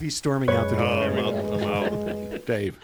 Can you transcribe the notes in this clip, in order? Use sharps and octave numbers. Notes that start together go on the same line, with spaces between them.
F#2 G#3 B4 C#5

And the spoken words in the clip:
He's storming out the door. Oh, I'm out. I'm out. Dave.